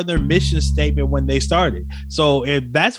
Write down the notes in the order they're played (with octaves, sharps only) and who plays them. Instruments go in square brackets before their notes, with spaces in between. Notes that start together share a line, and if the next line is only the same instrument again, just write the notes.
[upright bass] C#2 G#3